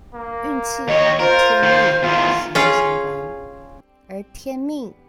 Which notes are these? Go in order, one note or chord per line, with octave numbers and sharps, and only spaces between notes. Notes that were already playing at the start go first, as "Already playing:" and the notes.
A#3
D#2 C#5 D#5
F4 A#4 C5
D#3 F5
E2 D#3 F4
C#4 F4 G#4